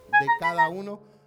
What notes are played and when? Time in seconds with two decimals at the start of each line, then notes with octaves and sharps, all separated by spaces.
0.13 G#5
0.28 A#5
0.44 B5
0.58 A#5